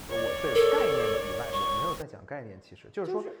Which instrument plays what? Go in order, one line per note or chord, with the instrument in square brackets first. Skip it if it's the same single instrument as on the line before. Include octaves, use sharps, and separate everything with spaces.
[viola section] C#5 D5
[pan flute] A4 [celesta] A#4
[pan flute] C#6